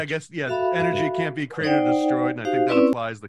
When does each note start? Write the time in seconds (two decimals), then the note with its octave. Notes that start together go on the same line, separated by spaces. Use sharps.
0.47 F#4 A4 E5 F5 B5
1.63 D#4 C5 D5 F#5 G5
2.45 D#4 F#4 G4 C5 F5
2.68 C4 C#4 E4 B4 D5 C6